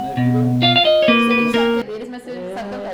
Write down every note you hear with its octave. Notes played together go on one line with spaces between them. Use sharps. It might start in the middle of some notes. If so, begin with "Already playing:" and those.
Already playing: F#5
B2
F4 F5
F5
D#5
C#5
A#3 B4
B4
A#3 A#4